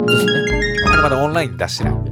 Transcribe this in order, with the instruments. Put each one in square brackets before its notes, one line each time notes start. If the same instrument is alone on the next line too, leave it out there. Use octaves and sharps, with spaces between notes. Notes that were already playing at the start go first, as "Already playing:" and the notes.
Already playing: [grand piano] A#1 A#2 G#3 F4 G#4
[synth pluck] F6
G#6
C7
A#6
G#6
D#6
F6